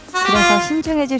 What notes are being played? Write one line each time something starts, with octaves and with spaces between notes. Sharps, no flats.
F#4
G4
F4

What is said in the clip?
그래서 신중해질